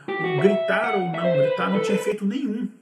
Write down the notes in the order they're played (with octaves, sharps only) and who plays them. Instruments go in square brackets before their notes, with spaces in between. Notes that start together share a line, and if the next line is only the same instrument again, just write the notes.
[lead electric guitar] G4
F#4
E5
F#5
E5
C5
C5
B4
B4
A4
B4